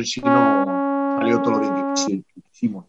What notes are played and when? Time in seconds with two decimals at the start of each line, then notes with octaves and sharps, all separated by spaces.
0.25 C#4
0.67 C#4